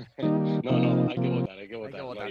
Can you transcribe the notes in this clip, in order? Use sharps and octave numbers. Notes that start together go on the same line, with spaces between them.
D#3 G3 A#3 D#4
C3 F3 A#3 D#4
C3 F3 A#3